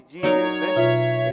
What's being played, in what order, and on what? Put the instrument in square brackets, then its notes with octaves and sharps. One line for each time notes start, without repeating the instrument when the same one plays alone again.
[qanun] F#3 D#4 A#4 [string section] C#5 [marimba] D5
[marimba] B2 F4 [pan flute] E5